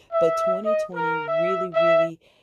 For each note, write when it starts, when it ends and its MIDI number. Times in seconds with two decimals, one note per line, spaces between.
0.13 0.58 76
0.64 0.83 75
0.94 1.24 70
1.28 1.64 76
1.74 2.04 76